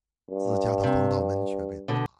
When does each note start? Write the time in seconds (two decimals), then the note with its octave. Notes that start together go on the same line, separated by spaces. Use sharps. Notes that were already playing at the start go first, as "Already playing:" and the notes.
0.30 G2
0.83 C3
1.88 B2 D3